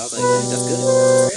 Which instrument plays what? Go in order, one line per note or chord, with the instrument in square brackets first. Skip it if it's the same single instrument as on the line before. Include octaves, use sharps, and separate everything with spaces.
[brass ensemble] B2 G3 B4
C5